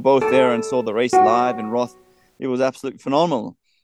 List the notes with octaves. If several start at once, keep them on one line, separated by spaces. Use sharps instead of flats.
A4
F#4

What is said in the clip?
both there and saw the race live in Roth it was absolutely phenomenal.